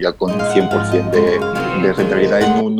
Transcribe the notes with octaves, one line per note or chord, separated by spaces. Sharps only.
A#2 G#3 D#4 D#5
F5
F#5
F#5
G#2 F3 C4 F5
D#5
F#2 C#3 G#3 C5
C#5
F5
C3 D#3 F#3 C4 F5
D#2 D#3 G#3
C3 D#3 G#3 F#5